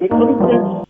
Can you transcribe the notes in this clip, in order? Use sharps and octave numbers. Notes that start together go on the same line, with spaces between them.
G#2 A#3
E3 F3 G3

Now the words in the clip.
Met ander woorde,